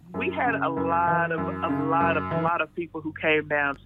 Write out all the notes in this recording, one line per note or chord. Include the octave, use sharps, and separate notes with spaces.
F#2
C#3
F#2
E3
F#2
C#3
F#2
E3